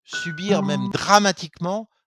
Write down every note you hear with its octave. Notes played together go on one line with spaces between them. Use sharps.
F#6
G3
B5